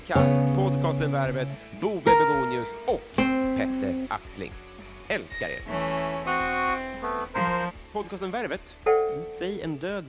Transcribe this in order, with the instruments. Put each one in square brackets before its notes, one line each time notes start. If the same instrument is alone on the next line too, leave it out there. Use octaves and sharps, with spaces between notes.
[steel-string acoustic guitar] C#3 [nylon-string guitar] B3 C#5
[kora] A#4
C4
[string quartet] A#6
E3 A3 C#4
[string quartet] C4 [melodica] F#4 C#6 D#6
[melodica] A3 B3
[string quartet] F3 [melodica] A#4 C5
[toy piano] A4 C5 D5 E5 F#5 G5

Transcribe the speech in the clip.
Kall, podcasten Värvet, Bove Bebonius och Petter Axling. Älskar er! Podcasten Värvet. Säg en död